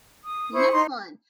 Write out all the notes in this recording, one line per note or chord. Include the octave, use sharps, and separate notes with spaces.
D#6
E4 C5 C#6 D#6
D#4 C6